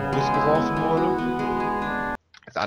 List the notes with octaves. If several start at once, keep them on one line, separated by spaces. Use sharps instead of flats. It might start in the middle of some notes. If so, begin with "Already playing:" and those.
Already playing: C#3 B3
G#3
E4
B3
E3
F#4
B3
G#3
G#4
D4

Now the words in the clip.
den Bus geworfen wurde sah